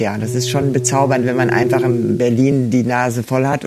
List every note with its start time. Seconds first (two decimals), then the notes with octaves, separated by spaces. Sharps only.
0.19 B2
1.30 F4 F#4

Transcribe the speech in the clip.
Ja, das ist schon bezaubernd, wenn man einfach in Berlin die Nase voll hat.